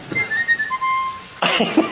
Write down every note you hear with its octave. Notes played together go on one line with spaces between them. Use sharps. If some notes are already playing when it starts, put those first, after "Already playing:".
C7
A6
A#6
A#6
A6
C6
C6